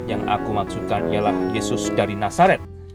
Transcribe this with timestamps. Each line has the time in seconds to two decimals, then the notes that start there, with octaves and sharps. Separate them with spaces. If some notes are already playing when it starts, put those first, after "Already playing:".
Already playing: B2 E3 F#3
0.08 G#2 B3
0.23 F#4
0.37 E2 C#4
0.53 F#3
0.67 F#2 E4
0.82 F#3
0.96 E2 G#3
1.11 E3
1.26 F#2 C#4
1.41 F#4
1.56 G#2 C#4
1.70 E3
1.85 E4